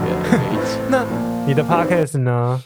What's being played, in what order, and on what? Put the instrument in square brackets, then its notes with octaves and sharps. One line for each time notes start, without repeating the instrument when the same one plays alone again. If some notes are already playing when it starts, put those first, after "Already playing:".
Already playing: [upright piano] F1 F2 D3 F#3
A1 A2 E3 A3 C4
A#2 F3 A#3
G#2 E3 G3 C4 E4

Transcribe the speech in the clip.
对，开一集。那 你的 podcast 呢？